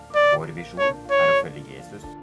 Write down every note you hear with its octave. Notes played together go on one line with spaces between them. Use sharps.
D5
C#5
C#5